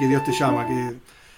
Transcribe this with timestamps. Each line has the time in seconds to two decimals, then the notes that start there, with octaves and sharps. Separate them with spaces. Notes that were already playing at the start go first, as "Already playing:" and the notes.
Already playing: A5
0.11 A4
0.29 F#4
0.47 D4
0.65 E4